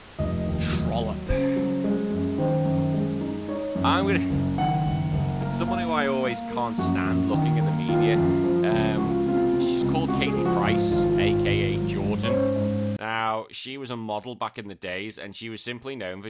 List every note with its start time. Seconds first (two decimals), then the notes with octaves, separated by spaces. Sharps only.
0.19 F1 D#5
0.46 D#2
0.73 F#3
1.01 F#3
1.28 C#3 C5
1.56 F#3
1.84 G#3
2.10 F#2
2.38 D#3 C5
2.66 F#2
2.94 G#3
3.21 D#4
3.48 D#4 C#5
3.75 F#2
4.03 F#2
4.30 F#1
4.58 D#3 F#5
4.86 F#1
5.13 F#1
5.41 A#3
5.68 A#3 F5
5.96 A#3
6.23 A#3
6.50 A#3
6.78 F#2 F#4
7.05 F#2
7.33 D#3
7.61 A#3
7.88 D#3 F4
8.16 F#2
8.44 F3
8.70 C#2
8.98 C#2 F#4
9.09 F4
9.26 C3 F4
9.53 C3
9.81 C#2
10.08 C#2 F#4
10.27 G#4
10.36 F3
10.45 F#4
10.63 G#2 F4
10.90 G#1 F4
11.10 F4
11.18 G#2
11.46 G#1
11.73 F#3
12.01 G#2
12.23 C#5
12.28 C#4 C5
12.56 G#2